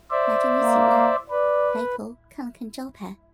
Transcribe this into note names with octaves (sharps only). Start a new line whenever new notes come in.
C5 D5 E5
A#3
B4 D5